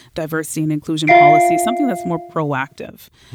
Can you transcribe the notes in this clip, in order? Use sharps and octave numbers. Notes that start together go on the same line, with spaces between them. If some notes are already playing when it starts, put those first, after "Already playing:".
F4 E5 F5 C7 D7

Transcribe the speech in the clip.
diversity and inclusion policy, something that's more proactive